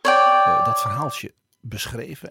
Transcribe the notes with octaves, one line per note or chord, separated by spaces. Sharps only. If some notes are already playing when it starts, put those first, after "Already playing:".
C#5 D5 G5